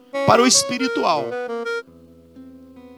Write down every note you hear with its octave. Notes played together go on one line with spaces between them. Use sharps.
C#4
G4
C#5
A#4
A#2
B3
A#3
A#4